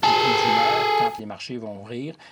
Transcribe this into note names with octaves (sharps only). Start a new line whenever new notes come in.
G#4 A4